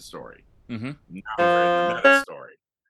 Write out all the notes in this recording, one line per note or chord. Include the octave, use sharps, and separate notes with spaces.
F3
C#4